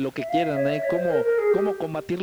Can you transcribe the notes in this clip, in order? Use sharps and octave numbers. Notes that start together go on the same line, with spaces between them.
E5
F5
E5
C#5
E5
C#5
C5
A#4
A#4
G#4
G4